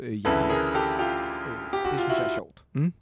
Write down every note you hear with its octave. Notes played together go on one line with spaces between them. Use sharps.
D2 C#3 E3 A4 B4
G#4 A#4
G4 A4
F4 G4
G4
F#4
F4
E4 F#4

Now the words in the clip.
øh, hjerner. Øh, og det synes jeg er sjovt, Mm.